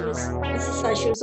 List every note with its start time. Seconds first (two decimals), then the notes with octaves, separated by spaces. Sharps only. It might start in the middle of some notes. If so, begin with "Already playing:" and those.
Already playing: E2
0.15 B2
0.41 C#4